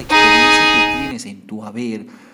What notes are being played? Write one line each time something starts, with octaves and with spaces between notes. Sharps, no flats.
D#4 G#4